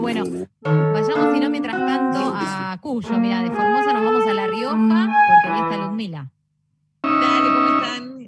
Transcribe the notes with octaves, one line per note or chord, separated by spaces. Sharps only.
D#3 A4 C#5
A#3 D4
C4 F#4
A#3
G#4
A4
A3
G#5
E3
C#4 D#4 E5